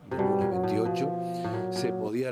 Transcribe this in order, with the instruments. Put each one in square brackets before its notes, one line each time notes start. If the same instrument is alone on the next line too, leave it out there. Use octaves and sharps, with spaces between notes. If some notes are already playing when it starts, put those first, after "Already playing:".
[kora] C3
[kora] B2 [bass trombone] G3
[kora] A#2
[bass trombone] F#3
[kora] A2
[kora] B2 [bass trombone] F3
[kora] A2
[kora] A#2 [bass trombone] F#3
[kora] A#2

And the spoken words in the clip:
del lunes 28, se podía